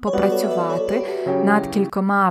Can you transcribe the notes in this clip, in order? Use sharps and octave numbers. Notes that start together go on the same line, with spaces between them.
C#5
G3 B3 F#4 B4 D5
A4 C#5
E5
B4 D5
A4 C#5
A4
G4 B4
G4
F#4 A4
C#3 F#3 C#4 F#4 G4
E4